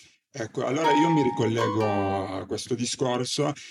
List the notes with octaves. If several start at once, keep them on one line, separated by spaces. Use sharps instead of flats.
A#4 G#5
B4 C6 C#6
G4